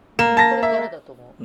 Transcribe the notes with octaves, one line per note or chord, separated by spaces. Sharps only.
A#3 E7
A5 A#6
E5